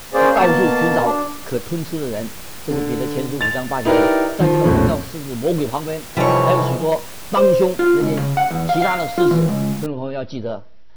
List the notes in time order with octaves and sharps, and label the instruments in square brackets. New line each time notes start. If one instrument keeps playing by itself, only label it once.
[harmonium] A#3 C#4 G#4 C5 D5
B2 A#3 A5
D4
[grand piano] D3
A6 F7
D#4 E4 G4 A#4 B4 D5
D#3 F3
B1 F2 A#2 A3 C#4
[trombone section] F2 G#2 E3 [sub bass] C3 [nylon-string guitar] F3 D#4 [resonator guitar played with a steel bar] G3 C#5
[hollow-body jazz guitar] C5
F4
C#2
C#3
F#5
E2
F5
F5
F4
E3
C#2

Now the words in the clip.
他到处寻找可吞吃的人。这是彼得前书五章八节所说。在这个吼叫狮子魔鬼旁边，还有许多帮凶那些其他的狮子。听众朋友要记得，